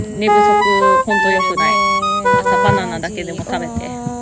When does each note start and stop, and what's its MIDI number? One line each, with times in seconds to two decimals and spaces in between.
0.27 0.60 68
0.61 0.79 83
0.81 1.01 72
1.10 1.38 81
1.39 1.50 85
1.57 1.98 85
2.02 2.19 87
2.25 2.39 71
2.45 2.77 71